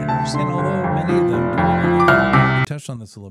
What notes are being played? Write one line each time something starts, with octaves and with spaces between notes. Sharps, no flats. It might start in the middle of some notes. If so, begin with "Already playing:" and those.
Already playing: D2
C3 A5
D3 C6
G1
F2
F3
F1
F2
F3
D6
C2 F6
C3 D6